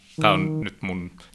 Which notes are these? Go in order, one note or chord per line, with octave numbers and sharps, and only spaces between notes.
D#3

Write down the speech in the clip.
tämä on nyt mun